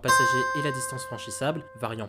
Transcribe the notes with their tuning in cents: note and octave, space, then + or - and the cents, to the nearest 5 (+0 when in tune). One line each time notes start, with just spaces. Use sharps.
C5 +0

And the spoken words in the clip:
passager et la distance franchissable variant